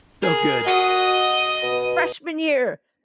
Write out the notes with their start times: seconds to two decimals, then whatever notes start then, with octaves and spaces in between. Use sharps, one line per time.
0.22 G#4 A#4
0.66 F#4 D#5 D#6
1.63 B2